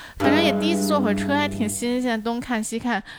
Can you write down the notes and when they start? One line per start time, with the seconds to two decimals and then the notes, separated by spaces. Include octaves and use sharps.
0.20 G2 E3 G#3